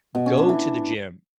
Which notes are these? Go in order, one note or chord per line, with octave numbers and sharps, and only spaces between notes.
B2
C#4
D4
E3